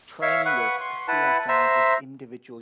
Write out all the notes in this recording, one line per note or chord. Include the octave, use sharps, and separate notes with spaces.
C#5 E5 F5
B4 F#5 C#6
C6
E4 B4 F#5 A5
C5 E5 A#5 E6